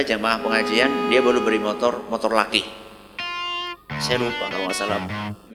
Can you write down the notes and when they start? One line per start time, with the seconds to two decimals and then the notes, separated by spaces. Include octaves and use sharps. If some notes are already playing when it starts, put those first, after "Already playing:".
0.37 B3 G#4
3.20 F4
3.91 D2
4.14 B2
4.29 D4
4.52 B3
4.71 F#4
4.89 F#2
5.10 G#2